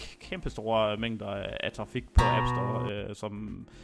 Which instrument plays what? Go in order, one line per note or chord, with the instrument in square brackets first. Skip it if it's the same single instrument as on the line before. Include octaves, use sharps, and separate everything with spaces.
[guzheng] B2 A#5